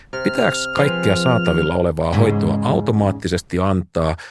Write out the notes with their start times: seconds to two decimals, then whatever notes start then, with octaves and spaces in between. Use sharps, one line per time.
0.13 C3 F6
0.77 F3 C4 G#4 B4
2.13 E2 G#2 C#3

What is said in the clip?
Pitääkö kaikkea saatavilla olevaa hoitoa automaattisesti antaa,